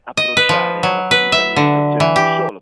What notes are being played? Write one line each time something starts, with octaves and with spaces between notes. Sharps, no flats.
D#5
B4
F3
F#3
B4
E5
D3
E3
G4